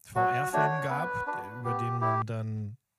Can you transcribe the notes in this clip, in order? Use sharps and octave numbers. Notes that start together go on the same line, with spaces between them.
F#3 F#4
A3 D4 F#4 C#5
B3 B4
D4 F#4 B4
B3 G4
E4 G4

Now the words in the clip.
VR-Film gab, über den man dann